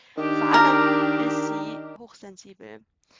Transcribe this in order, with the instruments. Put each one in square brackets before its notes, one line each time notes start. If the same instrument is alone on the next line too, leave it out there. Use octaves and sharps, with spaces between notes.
[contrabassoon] D#3 [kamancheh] D4 G4
[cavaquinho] A#4